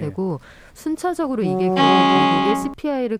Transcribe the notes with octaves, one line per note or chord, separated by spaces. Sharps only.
F#3
G#3 C#4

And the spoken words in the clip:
테고 순차적으로 이게 결국 미국의 CPI를